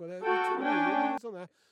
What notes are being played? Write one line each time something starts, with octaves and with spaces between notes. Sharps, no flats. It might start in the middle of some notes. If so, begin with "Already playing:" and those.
F#4 A4 G5
C#4 D4 G5 G#5